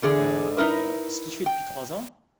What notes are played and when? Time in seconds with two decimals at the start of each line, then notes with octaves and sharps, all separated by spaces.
0.02 E2 D3 G#4 D5
0.57 D#4 E4 A#4 B4
1.46 G5